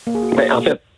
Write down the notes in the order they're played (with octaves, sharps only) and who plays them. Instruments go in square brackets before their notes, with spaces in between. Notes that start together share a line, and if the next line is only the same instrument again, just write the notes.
[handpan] A#3
G#4
F#4